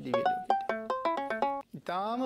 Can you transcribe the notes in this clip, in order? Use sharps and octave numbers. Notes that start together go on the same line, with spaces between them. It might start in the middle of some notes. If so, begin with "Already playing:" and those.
C#5
F#5
G5
A3
C5
E4
C#4
A3
C#4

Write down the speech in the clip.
දිවියලෝකට. ඉතාම